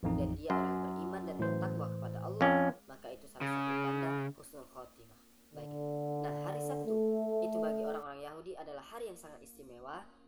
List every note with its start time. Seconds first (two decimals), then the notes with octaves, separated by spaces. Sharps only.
0.03 A1 F2 D#4
0.50 F#2 C6
1.39 A2 E3 C5
2.41 F2 C#4
3.41 C#3
5.54 D3
6.86 A3